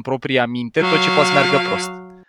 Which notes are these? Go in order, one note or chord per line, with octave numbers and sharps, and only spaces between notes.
F#3 F5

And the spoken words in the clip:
propria minte tot ce poate să meargă prost.